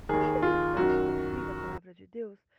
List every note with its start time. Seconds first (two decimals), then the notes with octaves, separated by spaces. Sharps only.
0.09 D#2 D#3 G#4
0.42 F4
0.77 F#2 D#3 F#4